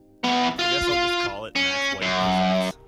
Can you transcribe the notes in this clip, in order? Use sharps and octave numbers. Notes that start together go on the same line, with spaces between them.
E2 B3
F4 F5
C#4
F#2